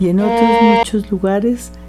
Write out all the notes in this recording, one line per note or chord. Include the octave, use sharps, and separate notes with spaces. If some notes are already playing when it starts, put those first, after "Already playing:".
A#3